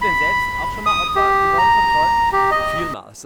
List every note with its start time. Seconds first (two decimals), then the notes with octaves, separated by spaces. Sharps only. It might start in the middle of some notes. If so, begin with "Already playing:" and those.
0.02 B5
0.86 D#6
1.16 G4
1.58 A#5
2.33 G4
2.51 D#5